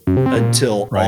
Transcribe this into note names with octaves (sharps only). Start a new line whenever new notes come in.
F#2
C3
C4
A#2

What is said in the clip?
until right.